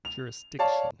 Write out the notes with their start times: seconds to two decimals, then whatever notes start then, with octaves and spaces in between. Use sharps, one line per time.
0.05 F7
0.59 C#5 D5 F5 A5